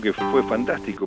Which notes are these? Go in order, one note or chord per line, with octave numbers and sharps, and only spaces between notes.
G2 G5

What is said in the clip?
que fue fantástico